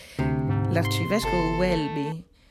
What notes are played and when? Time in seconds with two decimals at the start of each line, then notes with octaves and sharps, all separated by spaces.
0.19 D2 C3
0.48 G#2
0.85 C6
1.23 G1 A4
1.68 A3